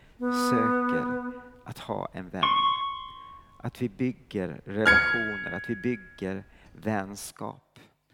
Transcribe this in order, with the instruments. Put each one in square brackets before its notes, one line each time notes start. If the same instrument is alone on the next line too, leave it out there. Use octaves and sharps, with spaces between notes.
[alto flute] B3
[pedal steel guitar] C6 C#6
[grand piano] F6 G#6 C#7